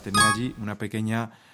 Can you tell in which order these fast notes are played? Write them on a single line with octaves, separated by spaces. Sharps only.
D#6 G#5 C#6